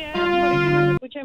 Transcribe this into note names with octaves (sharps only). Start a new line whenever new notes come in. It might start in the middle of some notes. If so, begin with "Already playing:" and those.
G3 F4
C4
D3
G3